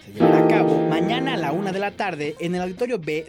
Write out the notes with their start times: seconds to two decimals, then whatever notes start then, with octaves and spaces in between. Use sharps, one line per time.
0.20 E3 A#3 D#4 F4 G4 A4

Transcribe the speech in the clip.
Se llevará a cabo mañana a la una de la tarde en el Auditorio B